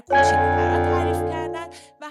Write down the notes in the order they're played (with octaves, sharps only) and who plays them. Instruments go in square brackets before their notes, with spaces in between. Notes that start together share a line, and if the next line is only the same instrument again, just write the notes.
[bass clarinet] F2 [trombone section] D3 F4 [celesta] C#5 G#5 G#6